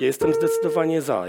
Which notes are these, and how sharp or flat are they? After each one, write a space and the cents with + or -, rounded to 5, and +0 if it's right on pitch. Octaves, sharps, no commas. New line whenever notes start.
A#4 -40